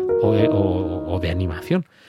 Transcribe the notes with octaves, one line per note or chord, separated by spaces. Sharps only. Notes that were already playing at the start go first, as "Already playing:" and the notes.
Already playing: F#4
A#4
E4
D#4